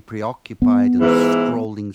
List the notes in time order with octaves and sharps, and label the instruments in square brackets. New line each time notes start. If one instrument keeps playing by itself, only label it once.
[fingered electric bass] B3
[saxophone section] G#2 E3